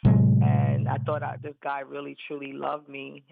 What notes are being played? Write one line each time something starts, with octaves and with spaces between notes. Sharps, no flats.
A2 C3 F#3 G#3